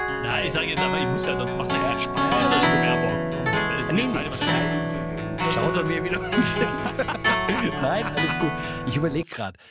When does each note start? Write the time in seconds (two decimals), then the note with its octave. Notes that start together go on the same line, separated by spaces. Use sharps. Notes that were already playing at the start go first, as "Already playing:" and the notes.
Already playing: G#3 F#4 G#4
0.08 C#3
0.31 G#3
0.54 C#3
0.77 F#3 G#3 F#4
1.00 B2
1.23 G#3
1.47 B2
1.69 A3 C#4
1.93 B2
2.16 A3 C#4
2.31 B3
2.40 B2 C#4
2.51 D4
2.62 E3 F#3 E4
2.86 A3
3.09 C#3
3.32 C#3
3.46 A4
3.53 G#3 A3 G#4
3.77 B2
4.01 A3
4.24 B2
4.41 D4
4.47 E3 F#3 E4
4.70 A3
4.94 A2
5.17 A2
5.38 E3 F#3 F#4
5.63 G#3
5.86 A2
6.09 A2
6.32 E3 G#3 G#4
6.56 G#3
6.78 A2
7.02 A2
7.24 F#3 A3 A4
7.48 A3
7.72 D3
7.95 D3
8.17 E3 B3 B4
8.40 A3
8.63 A2
8.87 A2